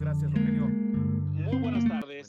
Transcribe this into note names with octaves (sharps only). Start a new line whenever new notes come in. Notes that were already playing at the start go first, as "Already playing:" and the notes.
Already playing: F2 D3
G#3 A#3
G2 D3
C4
B3
A#3
A3